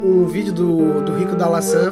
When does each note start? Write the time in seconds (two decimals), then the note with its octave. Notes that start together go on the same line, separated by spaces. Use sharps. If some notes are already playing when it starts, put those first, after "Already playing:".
Already playing: A3
0.14 F4
0.36 D#4
0.58 G4
0.79 G3 A#4
0.84 A4
1.66 A#4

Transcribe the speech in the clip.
um vídeo do, do Rico da Laçã